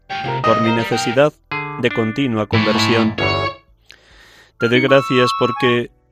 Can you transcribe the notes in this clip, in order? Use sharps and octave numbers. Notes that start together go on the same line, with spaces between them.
F4 C#5 G5
C3 G#3 F4 A#4
B1 E3 D#5 D#6
A#3 A#4 C5
G3
B1 A#3 A#4 G5
D3 G#4
D4
A2 E3 E4 C#5
G#2 E4
G1 E2 E3 C#5
F6
D#4 C#7
C#6 E6
G#5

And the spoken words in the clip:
por mi necesidad de continua conversión. Te doy gracias porque